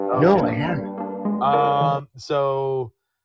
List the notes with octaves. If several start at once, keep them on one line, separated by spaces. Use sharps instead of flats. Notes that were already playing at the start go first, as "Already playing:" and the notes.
Already playing: G2
F3
A#3 D4
G2 G3
A#3 D4
F2 G#3
D4 F4 A#4 D5
D#3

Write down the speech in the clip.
no, I haven't. Um, so